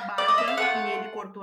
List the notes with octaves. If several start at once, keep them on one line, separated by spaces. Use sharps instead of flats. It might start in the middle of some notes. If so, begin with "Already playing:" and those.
Already playing: F5
D5
D#5
E5
F5
A3 D4 F4 F#5